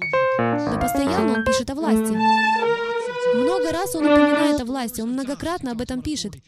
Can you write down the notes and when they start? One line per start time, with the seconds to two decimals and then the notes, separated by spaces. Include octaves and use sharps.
0.02 C#7
0.13 C5
0.39 A#2
0.53 D4
0.66 G#1
0.81 F5
0.95 C#4
1.07 F#2
1.18 A3
1.35 G6
1.47 C5
1.84 A3
2.19 A5
2.64 A#4
3.07 B4
4.03 D4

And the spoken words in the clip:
Да постоянно он пишет о власти. Много раз он упоминает о власти, он многократно об этом пишет.